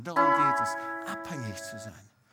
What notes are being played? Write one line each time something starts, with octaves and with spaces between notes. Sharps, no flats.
C#4 E4 B5